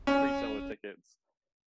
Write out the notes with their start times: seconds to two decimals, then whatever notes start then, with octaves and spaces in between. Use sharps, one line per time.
0.07 C#4